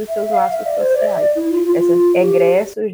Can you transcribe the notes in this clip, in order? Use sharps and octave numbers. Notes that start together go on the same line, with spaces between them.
E5
F5
E5
D5
C5
D5
E5
D5
E4
F4
F4
F4
G4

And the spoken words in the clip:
os seus laços sociais, esses egressos